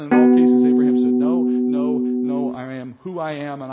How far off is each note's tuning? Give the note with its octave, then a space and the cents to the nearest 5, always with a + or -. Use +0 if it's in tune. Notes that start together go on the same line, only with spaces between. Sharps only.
B3 +10 F#4 +35